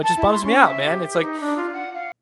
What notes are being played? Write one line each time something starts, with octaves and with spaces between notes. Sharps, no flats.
A5
E4
C6
C#4
E5
G4
D#4
D4
F4
F#5
F5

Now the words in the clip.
It just bums me out, man. It's like,